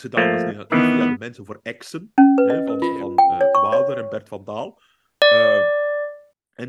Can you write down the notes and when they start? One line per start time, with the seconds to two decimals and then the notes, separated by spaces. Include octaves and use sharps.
0.17 F3 A3 A#3
0.72 D#3 E3 B3
2.18 C#4
2.38 B4
2.50 D#5
2.70 A#4
2.82 F4
3.18 G5
3.41 C#5
3.55 C#6
3.72 C#5
5.22 D5